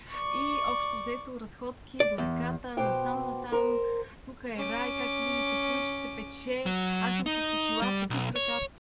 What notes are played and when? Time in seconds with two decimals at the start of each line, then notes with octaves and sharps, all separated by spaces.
0.13 D5 C#6
2.00 D5
2.18 E2
2.77 B2 G4 C5 G5
3.52 A#4 C5
4.56 C#4 D6
6.66 F#3
7.26 D#4
7.82 G3
8.10 B1
8.36 C#5